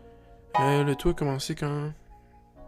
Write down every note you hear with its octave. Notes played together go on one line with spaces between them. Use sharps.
D#5 F#5 G#5 B5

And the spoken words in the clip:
Euh, le tout a commencé quand?